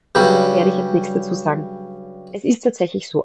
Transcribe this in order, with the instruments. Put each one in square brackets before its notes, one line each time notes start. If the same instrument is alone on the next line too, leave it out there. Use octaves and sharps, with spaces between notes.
[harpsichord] G2 C#3 F#3 G3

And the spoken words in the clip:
Da werde ich jetzt nichts dazu sagen. Es ist tatsächlich so.